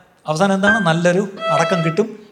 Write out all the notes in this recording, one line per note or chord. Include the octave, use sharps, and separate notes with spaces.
G6
E5